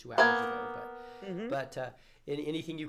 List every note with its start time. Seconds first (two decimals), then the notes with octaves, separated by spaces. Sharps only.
0.18 A#3 B3 G#5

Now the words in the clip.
two hours ago. But but uh, any, anything you